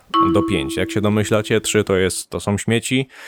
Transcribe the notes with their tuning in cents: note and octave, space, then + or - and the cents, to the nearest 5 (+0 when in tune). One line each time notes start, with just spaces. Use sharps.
E4 +0 C#6 -5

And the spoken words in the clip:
do 5. Jak się domyślacie, 3 to, jest, to są śmieci,